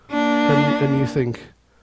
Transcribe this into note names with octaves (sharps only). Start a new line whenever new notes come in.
A#3 D4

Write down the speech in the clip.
And, and you think,